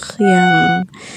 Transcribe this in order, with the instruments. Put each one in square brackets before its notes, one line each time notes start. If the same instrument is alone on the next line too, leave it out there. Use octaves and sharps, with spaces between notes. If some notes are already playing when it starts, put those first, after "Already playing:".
[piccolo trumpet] F#5